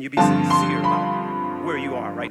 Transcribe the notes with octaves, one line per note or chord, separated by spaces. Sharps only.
G2 D3 F3 C4 F4 A5
C6
B5